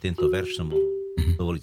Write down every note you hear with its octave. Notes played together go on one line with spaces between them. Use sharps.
F#4
G4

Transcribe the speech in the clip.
tento verš som mohol. Dovoliť